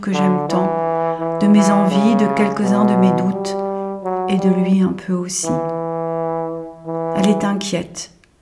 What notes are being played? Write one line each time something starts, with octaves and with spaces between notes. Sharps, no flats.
D3
E3
E3
E3
C#3
B2
G3
F#3
G3
E3
E3